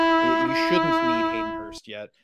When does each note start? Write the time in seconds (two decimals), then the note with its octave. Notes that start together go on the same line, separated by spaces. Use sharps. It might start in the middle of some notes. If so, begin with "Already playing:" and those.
Already playing: E4
0.48 E4